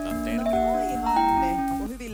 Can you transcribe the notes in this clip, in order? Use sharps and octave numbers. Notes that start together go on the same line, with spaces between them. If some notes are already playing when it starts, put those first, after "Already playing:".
Already playing: D4 E5
A#3
A#3
E5
G4 F#5
D4
A#3
A#5
E4 G5
C#4
C#4